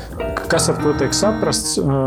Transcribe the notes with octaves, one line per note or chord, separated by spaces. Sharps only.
G2 A#4 E5
E1 F#2
D4 D#4
A3 A#3
D#3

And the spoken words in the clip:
Kas ar to tiek saprasts?